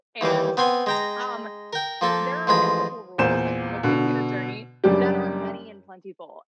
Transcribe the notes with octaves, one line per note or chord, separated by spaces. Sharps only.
D#2 E3 G3 D6
B3 C4 G#5 C6
G#3 G5 A#5
A#4 G5
F3 A#3 A4
A1 F3 G#3 B5
E2 A#2 C5 E7
B2 D3
F#1 F#2 G3 D4 G4